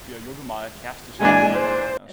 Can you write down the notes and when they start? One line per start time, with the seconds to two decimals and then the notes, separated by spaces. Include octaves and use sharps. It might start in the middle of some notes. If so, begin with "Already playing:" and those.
1.21 A#2 E3 G#3 D4 G#5
1.55 C5